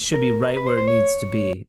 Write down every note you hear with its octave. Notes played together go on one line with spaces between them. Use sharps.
A#4
B4
C5
C5
C#5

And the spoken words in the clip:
should be right where it needs to be.